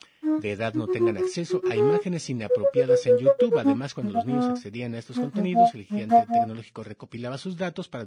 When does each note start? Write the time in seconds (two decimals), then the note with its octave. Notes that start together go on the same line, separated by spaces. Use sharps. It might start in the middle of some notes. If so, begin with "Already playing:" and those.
0.23 D#4
0.73 D#4
0.86 F#4
0.99 F4
1.17 F#4
1.49 F#4
1.62 F#4
1.74 G#4
2.49 B4
2.63 C#5
2.75 B4
2.88 B4
3.07 B4
3.25 C#5
3.38 B4
3.51 A#4
3.64 C#4
4.01 G#3
4.13 A#3
4.26 B3
5.15 B3
5.33 G#3
5.52 A#3
5.90 G#3
6.09 A#3
6.28 A#3